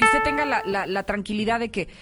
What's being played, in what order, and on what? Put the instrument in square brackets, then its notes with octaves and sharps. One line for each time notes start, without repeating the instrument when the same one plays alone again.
[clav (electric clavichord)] A4